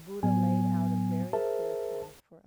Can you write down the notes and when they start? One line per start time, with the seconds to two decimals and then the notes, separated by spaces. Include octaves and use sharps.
0.23 A2 F#3 B3 G#5
1.33 G#4 A#4 C5 E5 A5